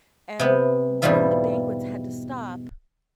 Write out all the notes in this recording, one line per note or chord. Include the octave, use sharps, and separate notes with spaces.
C3 B3
E2 G#2 B2 G3 F4 E5